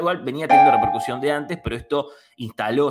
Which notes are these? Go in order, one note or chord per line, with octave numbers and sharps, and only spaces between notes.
D5 F5 G5 G#5